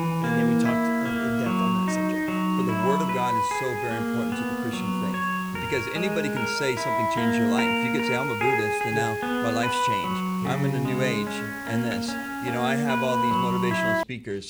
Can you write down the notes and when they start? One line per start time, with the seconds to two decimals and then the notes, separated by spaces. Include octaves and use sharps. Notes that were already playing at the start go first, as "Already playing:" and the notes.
Already playing: E3
0.24 A#3
0.66 E4
1.05 A#3
1.46 F#3
1.88 D#4
2.28 F#3
2.69 E4
3.09 B4
3.51 G#4
3.91 A#3
4.32 B3
4.73 F#3
5.14 C#5
5.55 A#4
5.96 G#3
6.37 A#4
6.77 E4
7.17 A#3
7.59 A#4
7.99 A#4
8.41 G#4
8.81 G#4
9.22 B3
9.63 B4
10.04 F#3
10.45 C#3
10.85 G#3
11.27 C#4
11.67 A#3
12.08 C#4
12.48 A#3
12.90 B4
13.31 F#3
13.71 E4